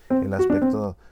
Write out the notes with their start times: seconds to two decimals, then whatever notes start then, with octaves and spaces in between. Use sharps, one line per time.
0.10 C4
0.39 F#4
0.50 D4
0.62 C4